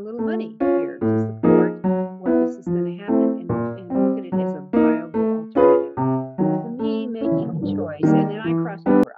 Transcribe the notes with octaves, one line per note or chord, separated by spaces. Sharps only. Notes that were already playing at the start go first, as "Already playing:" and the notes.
A3
C#4 F4
A2
F3 A#3 D#4 G#4
F#3
B3 E4
F3
A3 C4 E4
A#2
G3 C4
F#3
A#3 D#4
A3
C#4 F4 G#4 B4
C3
D#3 F#3
A3
C#4 E4
G2
D#3 G3 A#3
E3
G3 B3 D4